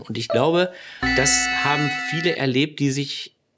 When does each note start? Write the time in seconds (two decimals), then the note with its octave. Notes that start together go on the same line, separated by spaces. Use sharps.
0.30 D5 E5
1.03 A#1 C4 F#5 E6 A6 B6